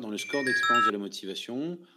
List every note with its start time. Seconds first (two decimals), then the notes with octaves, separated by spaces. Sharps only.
0.19 D7
0.33 A#6
0.47 G#6
0.63 E6
0.75 F7